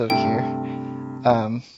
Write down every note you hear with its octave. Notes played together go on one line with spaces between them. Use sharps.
G2 C3 A3 G5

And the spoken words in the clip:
over here. Um,